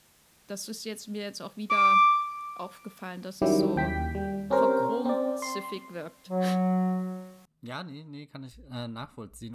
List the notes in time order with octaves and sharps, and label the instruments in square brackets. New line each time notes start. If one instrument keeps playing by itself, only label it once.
[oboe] D6
[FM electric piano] D#3 F#3 G3 C#4 E4 G4
D#2 G5 B6
G3
C4 C#4 G4 A#4 C5
C4 D5
C6
[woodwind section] F#3